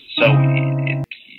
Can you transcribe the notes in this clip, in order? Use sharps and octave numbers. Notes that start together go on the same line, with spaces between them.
C#3 C4 D#4 E4